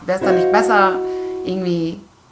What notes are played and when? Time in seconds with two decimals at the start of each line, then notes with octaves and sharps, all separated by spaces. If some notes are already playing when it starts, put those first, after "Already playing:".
0.21 E4 F#4 C5 D#5 F5